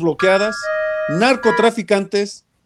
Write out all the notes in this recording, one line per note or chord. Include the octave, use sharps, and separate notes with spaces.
D6 F6 G#6
D#5
A#4 B5 G#6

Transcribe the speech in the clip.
bloqueadas, narcotraficantes